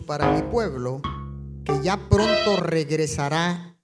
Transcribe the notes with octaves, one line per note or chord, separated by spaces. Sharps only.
G#1 C#2 G#2
C#2 C#6
G4 G5
F4 D#5 E5 B5 G6